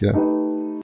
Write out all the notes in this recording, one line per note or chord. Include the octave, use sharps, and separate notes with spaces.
A3 D#4 G4 B4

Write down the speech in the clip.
ja.